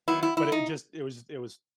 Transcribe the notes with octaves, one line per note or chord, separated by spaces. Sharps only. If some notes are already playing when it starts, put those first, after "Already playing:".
D#3 F#3 B3 E4
E4
E4
D#4